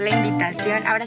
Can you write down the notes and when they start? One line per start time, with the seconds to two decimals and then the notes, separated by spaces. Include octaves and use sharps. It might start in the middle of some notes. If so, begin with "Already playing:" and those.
0.10 B2 D4 F5
0.59 G3 D#4